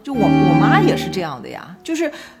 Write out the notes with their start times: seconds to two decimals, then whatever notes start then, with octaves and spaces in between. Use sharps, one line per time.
0.15 D#2 C#4 G4 G5